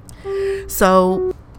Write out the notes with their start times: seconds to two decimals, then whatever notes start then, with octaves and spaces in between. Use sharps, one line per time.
0.24 G4
1.08 F#4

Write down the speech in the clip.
So